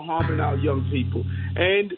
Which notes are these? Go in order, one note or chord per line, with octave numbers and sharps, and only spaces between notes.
F#2 C3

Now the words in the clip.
harming our young people. And